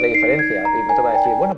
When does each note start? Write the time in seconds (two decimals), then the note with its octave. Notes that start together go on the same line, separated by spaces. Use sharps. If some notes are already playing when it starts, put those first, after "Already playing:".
Already playing: D#4 D5 D7
0.14 D#4 C7
0.39 D#4 G#6
0.64 A#4 A#5
0.89 A#4 G#5
1.15 D5 G5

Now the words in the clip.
de diferencia y me toca decir, bueno,